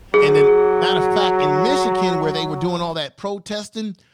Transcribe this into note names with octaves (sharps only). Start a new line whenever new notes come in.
F#3 G#4